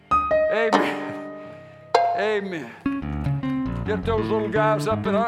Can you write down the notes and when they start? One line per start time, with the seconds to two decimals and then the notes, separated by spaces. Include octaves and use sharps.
0.11 D#6
0.31 D#5
0.73 D3 G3 G#3
1.94 C5 F5 G#5
2.86 C#4
3.02 D2
3.26 C#3
3.43 C4
3.66 A#1
3.86 F#2
4.03 F1
4.18 A2
4.56 D3
4.91 G#2
5.05 G3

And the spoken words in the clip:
Amen. Amen. Get those little guys up, and I,